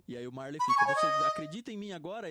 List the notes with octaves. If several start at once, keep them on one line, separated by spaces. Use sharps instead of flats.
B5
C#6
G#5
C#5
D#5